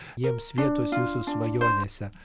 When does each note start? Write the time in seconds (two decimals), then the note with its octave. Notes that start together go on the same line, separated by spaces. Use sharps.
0.24 A#4
0.58 D4
0.92 F4
1.27 D4
1.61 C5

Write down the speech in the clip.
jiems vietos jūsų svajonėse.